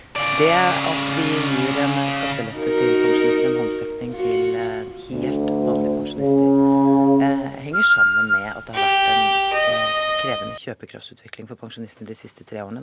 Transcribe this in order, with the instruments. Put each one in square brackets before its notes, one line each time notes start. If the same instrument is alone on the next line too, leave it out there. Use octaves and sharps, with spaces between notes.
[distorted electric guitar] C#3 D5
[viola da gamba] D#4 F#4 A#4
F4 F#4
[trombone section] D2
C#3
[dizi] F6
[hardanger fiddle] G4
D#5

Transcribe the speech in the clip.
Det at vi gir en skattelette til pensjonistene, en håndsrekning til helt vanlige pensjonister, eh, henger sammen med at det har vært en eh, krevende kjøpekraftsutvikling for pensjonistene de siste tre årene.